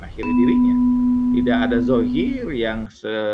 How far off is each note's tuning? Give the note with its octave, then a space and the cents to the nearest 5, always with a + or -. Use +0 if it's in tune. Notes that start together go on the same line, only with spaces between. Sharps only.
B3 +5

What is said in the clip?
mengakhiri dirinya. Tidak ada zohir yang